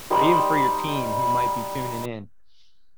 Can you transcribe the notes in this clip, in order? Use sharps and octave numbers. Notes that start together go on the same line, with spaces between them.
G3 D#4 C5